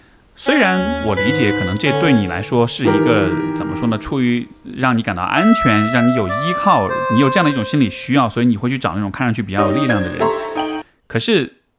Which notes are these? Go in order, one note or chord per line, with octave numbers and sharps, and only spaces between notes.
C#4
D#2
G#2 B4
D3 C#4
D#3 E3 G4 A#4
E5
D5
C5
D4 D#4 G4 C#5 D#5
D4 C5 G#6
G4 A4 E5 A#5 C6 C#6
D#4 G5 F#7